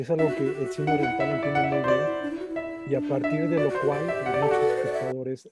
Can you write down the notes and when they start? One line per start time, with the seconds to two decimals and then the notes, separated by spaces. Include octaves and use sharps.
0.19 D4 E5
0.28 F#4
0.36 E4
0.45 F#4
0.53 G4
0.64 F#4
0.75 F#4
0.87 D4 F#5
0.99 E4
1.03 F#5
1.09 E4
1.20 E5
1.31 E5
1.43 D5
1.55 F#5
1.64 E5
1.72 D5
1.83 E4 C5
1.88 F#4 D5
2.06 E4
2.22 D4
2.31 E4
2.39 F#4
2.48 E4
2.56 E5
2.90 D4
3.24 E5
3.57 F#4 D5
3.69 F#4
3.75 C5
3.80 F#4
3.92 G4 D5
4.08 E5
4.26 F#5
4.34 D5
4.42 A4
4.51 F#4
4.59 A4
4.68 B4
4.76 C5
4.85 D5
4.93 E5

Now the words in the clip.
es algo que el cine oriental entiende muy bien y a partir de lo cual eh, muchos espectadores